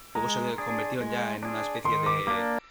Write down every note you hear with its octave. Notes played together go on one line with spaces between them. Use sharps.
G#3 A#5
D4 G#4
G#3
D4 G#4
D#3 C6
D6
A#3 D4 D6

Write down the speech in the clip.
Luego se convirtieron ya en una especie de,